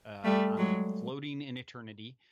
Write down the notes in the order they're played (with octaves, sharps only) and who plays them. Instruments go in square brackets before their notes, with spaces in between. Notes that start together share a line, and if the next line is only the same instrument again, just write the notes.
[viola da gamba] G3 A3
F#3 G#3